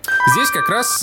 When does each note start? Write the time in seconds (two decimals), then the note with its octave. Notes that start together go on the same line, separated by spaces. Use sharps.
0.08 G6
0.20 B5
0.32 D6